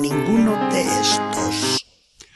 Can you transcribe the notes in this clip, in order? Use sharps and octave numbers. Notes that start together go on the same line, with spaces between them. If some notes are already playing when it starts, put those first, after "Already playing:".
Already playing: D3
C3 A4
G3
G#4
C4
G#2 G#4
G#3
G#2
C3